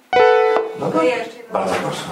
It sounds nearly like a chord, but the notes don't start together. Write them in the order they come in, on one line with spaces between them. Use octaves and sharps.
F#5 B4 A4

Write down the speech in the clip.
No, To ja jeszcze bardzo proszę.